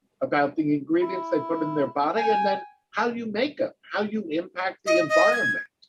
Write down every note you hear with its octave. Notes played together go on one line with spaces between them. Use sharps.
E4
G5 G#5
D#5
D#5
G#6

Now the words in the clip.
about the ingredients they put in their body and then how you make them, how you impact the environment.